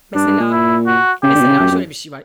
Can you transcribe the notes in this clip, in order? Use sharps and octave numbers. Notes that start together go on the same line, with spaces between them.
G2 D4
G2
A#2
E4
F#4
C#3 G4
D3
B2
C#3
F#2
F#2